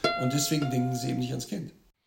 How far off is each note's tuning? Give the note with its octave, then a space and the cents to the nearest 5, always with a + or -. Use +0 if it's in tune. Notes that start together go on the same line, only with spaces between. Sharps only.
F5 -30
F5 +15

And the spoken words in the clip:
Und deswegen denken sie eben nicht ans Kind.